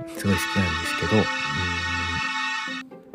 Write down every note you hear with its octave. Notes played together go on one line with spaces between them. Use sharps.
A5 C#6 D#6 E6 F#6 A#6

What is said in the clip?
すごい好きなんですけど、うん、